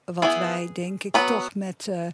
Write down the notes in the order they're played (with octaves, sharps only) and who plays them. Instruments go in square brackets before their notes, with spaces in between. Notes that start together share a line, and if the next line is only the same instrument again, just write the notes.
[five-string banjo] E3 B3 G#4
F#3 B3 B4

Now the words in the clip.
Wat wij denk ik toch met